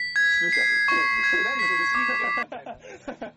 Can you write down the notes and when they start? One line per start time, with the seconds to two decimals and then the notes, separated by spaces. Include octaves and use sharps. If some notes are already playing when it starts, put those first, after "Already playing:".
Already playing: B6
0.16 G#6
0.52 C7
0.88 C#6
1.23 G#6
1.59 B6
1.95 D6